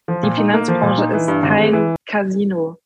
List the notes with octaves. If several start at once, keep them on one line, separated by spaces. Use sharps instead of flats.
F3
A#2
D#4
A#3
F3
A#2
D#4
E3
G2
G#1
G#3
E3